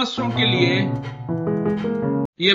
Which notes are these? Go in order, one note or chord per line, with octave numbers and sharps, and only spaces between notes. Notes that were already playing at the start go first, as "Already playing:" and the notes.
A#2
B2
C#3
E3
G#3
G#3
A#3
C#3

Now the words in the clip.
असरों के लिए यह